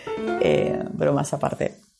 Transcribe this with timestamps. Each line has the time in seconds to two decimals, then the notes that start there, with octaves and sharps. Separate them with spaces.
0.07 A4
0.17 A3
0.27 F4
0.37 F#4